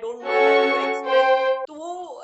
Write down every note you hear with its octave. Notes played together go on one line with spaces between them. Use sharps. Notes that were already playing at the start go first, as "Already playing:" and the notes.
C#4 F#4 A4 C#5 C#6
C5 G5